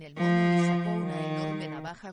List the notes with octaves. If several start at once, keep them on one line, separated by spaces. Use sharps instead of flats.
F3
D#3